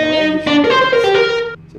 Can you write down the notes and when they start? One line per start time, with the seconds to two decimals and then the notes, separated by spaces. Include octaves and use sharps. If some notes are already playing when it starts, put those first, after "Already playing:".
Already playing: D#4
0.47 D4
0.64 A#4
0.70 C5
0.81 C5
0.93 A#4
1.04 G4
1.14 A#4